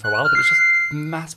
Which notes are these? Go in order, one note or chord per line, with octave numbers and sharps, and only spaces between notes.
F#6
F#6
F6
C7